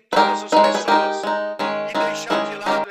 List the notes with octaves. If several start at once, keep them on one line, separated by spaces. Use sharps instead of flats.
B4
G#3 D#4 G4 A#4
G#3 D#4 B4
C#5
G#4 B4
G#3 D#4 G4 A#4
G#3 D#4
D#3 G#3 C#4
D#3 G#3 C#4 E4
D#3 G#3 C#4 E4 G#4
D#3 G#3 C#4 G4 A#4